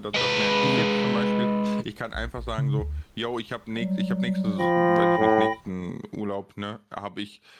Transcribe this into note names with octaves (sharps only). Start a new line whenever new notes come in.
G#3 B4
A#1
A1
C#3
D2
F#3 G3
F3 G5 B5 A#6
A2